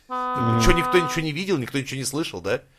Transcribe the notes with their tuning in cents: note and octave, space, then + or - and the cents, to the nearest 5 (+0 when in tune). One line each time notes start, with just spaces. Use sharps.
B3 +30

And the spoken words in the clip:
что никто ничего не видел, никто ничего не слышал, да?